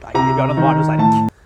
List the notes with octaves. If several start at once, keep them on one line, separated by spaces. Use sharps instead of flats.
C3 A#5
D#3
A2 A5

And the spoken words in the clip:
Deilig, Bjarne. Nå er du sterk.